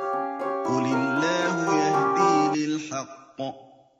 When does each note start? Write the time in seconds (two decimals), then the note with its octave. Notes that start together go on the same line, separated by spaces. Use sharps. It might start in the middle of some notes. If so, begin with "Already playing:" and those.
Already playing: G4 C#5 F5
0.13 C#4
0.39 G4 C#5 F5
0.65 E4
0.91 A#4 F5
1.16 E4
1.42 A#4 F5
1.67 G3
1.93 C#4 G4
2.19 G3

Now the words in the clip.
قل الله يهدي للحق